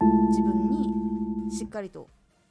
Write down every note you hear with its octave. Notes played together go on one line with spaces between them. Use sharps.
C2 G#3 A3 E4 F4 A5